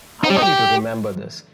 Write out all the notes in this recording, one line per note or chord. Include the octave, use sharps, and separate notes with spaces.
D#4
G3
D#4
G4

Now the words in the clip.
I want you to remember this.